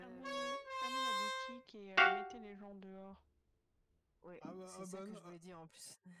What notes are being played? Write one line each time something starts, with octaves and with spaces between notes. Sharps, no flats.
C#5
C5
F#4 G4 F5